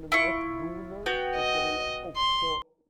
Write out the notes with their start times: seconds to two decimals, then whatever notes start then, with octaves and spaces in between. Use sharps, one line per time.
0.12 E4 F4 C#6
1.06 B3 F#4 G5
1.36 D#5
2.16 C6